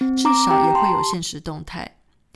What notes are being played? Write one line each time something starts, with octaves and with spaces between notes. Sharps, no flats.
C4
C4 A#5 D6
G4 G5 A#5
A#5
G4 A5 C6